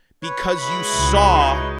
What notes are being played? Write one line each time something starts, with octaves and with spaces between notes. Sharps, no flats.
B4 C#5
G#3 E4 F#4 B5
C#2
D#4